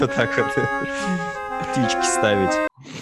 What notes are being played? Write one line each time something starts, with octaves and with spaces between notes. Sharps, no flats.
C#4 C#5
C#4
G#4
G#4
C#4
C#4
G#4
G#4
C#5
G#4 C5
C4 C5
C4 C5
F4 C#5
F#4 C5
C4
C4
D#4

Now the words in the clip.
вот так вот, птички ставить.